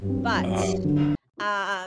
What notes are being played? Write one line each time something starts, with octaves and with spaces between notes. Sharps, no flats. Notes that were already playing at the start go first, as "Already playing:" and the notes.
Already playing: G2 F#3 G4
C4
F#3
G4
D3